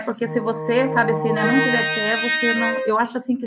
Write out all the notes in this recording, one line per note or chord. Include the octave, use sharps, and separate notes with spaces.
D#3
D#4
C5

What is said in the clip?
Porque se você, sabe assim, né, não tiver fé, você não, eu acho assim que